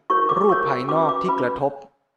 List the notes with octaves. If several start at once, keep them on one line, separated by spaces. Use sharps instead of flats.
F#4 A#4 C#5 C#6
D6
F#4 A#4 C#5 C#6
C#4 F#4 B4 D6
D6
C#4 F#4 B4 B5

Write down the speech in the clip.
รูปภายนอกที่กระทบ